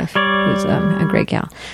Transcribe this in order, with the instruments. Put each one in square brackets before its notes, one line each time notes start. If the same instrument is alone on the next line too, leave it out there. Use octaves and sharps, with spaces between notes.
[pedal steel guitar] G3 C#5 D5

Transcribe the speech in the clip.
wife, who's um, a great gal.